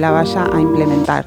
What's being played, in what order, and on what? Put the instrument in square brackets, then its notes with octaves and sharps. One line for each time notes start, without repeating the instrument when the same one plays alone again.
[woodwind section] A#2 G3 A#3 [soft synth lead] G4
[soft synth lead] G4
E4
D#4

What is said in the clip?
la vaya a implementar.